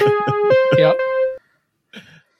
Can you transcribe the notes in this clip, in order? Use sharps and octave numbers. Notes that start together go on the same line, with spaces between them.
G#4
C5
C5